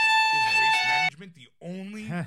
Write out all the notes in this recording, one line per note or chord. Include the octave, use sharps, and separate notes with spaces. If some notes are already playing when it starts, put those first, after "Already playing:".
Already playing: A5
A5
F#5